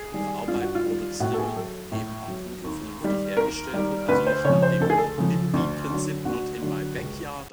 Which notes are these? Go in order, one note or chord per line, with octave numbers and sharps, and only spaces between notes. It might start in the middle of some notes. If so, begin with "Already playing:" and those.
Already playing: G#4
D#3 G3
G2 F4
F#4
F4
D#3 G3
A2 F#4
A4
G#4
F#3 A4
A2
F#3
D#2
D#3 G3
D#2 A#4
D#3 G3
D2 B4
C5
C#3 F3 C#5
C5
D2 A4
G#4
A4
C#3 F3
D2
D3 F#3
D2 F#4
D3 F#3
C#2